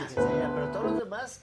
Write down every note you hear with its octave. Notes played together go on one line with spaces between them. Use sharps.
D2 D3 B3 B4
A3 E4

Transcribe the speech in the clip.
antes de Yesenia, Pero todos los demás,